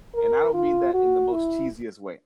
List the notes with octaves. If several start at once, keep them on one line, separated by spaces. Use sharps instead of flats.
A#4
F4
F#4
E4